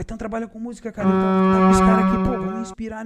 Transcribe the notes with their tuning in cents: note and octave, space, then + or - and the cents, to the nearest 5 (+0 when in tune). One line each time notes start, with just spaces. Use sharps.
F#3 +40